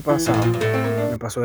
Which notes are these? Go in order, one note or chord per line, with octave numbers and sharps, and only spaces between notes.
E3
A#2 E3
A2
A#2 F3
G2
A2 A3
C4
A#3
D4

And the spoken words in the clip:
ha pasado. Me pasó